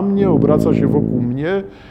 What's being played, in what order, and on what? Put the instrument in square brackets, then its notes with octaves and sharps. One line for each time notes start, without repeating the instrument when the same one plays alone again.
[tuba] A1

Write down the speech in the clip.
mnie, obraca się wokół mnie,